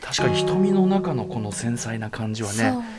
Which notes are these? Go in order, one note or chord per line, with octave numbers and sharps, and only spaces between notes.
D#3 F#3 F#4 D#5 G#5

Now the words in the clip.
確かに瞳の中のこの繊細な感じはね